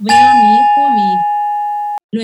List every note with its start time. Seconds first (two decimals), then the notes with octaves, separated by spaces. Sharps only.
0.09 G#5 A6 F7